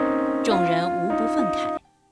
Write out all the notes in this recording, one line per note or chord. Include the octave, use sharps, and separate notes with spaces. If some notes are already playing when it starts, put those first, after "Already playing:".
Already playing: A#3 C4 C#4 D#4
F4
D#4
D#4